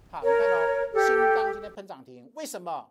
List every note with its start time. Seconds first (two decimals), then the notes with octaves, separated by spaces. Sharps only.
0.23 A#4 C#5
0.94 G4 A4